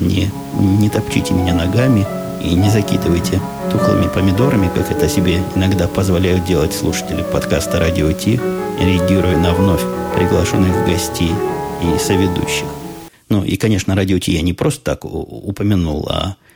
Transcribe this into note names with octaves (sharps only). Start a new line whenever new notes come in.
C#2
C#3
E3
C#2
C#2 G#4
C#3
B4
E3
F#5
C#2 E5
C#2
D5
C#3
F#3 E5
C#2
C#2
F#5
C#3 E5
F#3
C#2
C#2
C#3
F#3
C#2 D5
C#2
C#3
F#3 B4
E2
E2
D3
F#3
E2
E2
D3
F#3
E2
E2
D3
G#2 B4
F#3
F#5
G#2 E5
D5
F#3 C#5
D5
G#2
E5
F#3 D5
G#2 C#5
F#3
G#2
F#3 F#4
G#2 G#4
F#3 A4
F#3 C#5
E2
G#4
E2
A4
B2 B4
F#3
E2
B4
E2 A4
B2 G#4
F#3 F#4
E2 A4
E2
B2
E3 G#4
F#4
D2 G#4
D2
C#3 A4
G#4
E3
A4
D2
D2 A4
C#3
E3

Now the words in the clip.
Не, не топчите меня ногами и не закидывайте тухлыми помидорами, как это себе иногда позволяют делать слушатели подкаста «Радио Ти», реагируя на вновь приглашенных гостей и соведущих. Ну, и, конечно, «Радио Ти» я не просто так упомянул, а